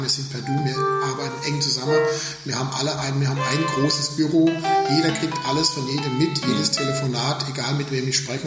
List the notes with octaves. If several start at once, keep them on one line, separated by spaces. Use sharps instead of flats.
G5
G4 A4 D6
A#4
E4 A#4 E5
C5 D5
E4
G4
F5
A3
B4
A4
C#4
E5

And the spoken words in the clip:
Wir sind per Du, wir arbeiten eng zusammen. Wir haben alle ein, wir haben ein großes Büro. Jeder kriegt alles von jedem mit, jedes mhm. Telefonat, egal mit wem ich spreche.